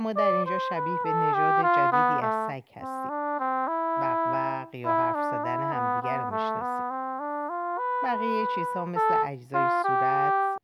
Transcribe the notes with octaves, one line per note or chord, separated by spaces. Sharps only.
D5
C5
B4
A4
G4
F4
B3
A3
C4
D4
C4
E4
E4
D4
E4
B3
B3
A3
B3
C4
D4
F4
B4
B4
A4
F4
G4